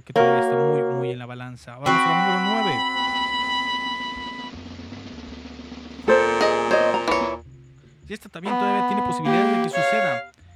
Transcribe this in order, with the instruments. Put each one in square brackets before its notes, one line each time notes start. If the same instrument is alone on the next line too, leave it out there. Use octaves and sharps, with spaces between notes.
[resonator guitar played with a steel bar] A#3 [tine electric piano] F#4 A#4 C#5
[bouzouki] C4 F#4 [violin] B5
[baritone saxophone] A#2 [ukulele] A4 C5
[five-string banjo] G#4 D#5
[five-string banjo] C5 [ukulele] C#5 D#5
[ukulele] A#5
[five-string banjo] E3 C#5
[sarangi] B3
[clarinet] A#3 [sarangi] G4
[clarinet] C#5 [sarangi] F5